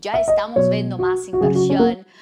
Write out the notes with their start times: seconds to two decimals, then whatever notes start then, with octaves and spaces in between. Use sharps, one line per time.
0.14 E5
0.28 D#5
0.56 B2 F#3 C#5
0.99 F#4
1.33 F#4
1.41 C#3 F#3 G#4
1.55 F#4
1.69 C#4
1.79 A#3